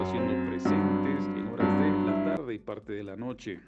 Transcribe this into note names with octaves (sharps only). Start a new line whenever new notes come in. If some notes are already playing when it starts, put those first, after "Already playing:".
Already playing: F#2 F#3
C4
G2 F#3
G2 F#3 D4
E4